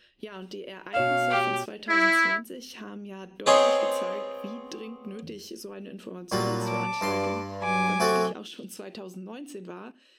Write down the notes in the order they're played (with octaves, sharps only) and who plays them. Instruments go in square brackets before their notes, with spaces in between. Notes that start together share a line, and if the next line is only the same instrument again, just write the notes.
[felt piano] B2 C#5 E7 [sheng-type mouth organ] F5
[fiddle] G4
[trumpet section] E4
[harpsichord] B3 C4 G#4 C5 C#5 D#5
A#2 F#3 G3
[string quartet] A5 D6
[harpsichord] G2 C6
[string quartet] F#3 G#5 D6
[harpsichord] C3 F#4 A4